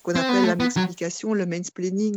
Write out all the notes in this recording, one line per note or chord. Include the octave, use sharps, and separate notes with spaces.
C4
B3
A3
B3
F#3